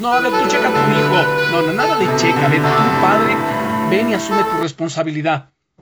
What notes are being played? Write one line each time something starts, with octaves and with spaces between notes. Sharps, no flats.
E3 B4
F#3 A4
G3
A3 B4
D3 A4
B4
B4
B4
A4
B2
C3
A4
D3
C3 D4 F#4 A4
G2
A2
G2
A2
G2
A2
A4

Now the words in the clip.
No, a ver, tú checa a tu hijo. No, no, nada de checa. A ver, tú, padre, ven y asume tu responsabilidad.